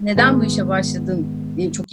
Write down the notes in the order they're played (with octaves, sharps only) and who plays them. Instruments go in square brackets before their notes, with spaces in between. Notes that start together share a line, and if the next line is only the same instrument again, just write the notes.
[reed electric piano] G#2 D#3 G#3 B3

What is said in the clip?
neden bu işe başladın, çok